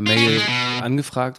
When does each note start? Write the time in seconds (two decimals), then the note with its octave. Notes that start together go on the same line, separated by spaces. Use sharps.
0.07 F4
0.17 C#4
0.27 D3
0.37 G#3
0.48 B2